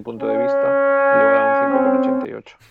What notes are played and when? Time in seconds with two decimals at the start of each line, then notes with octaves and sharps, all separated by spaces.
0.19 C#4
1.70 C4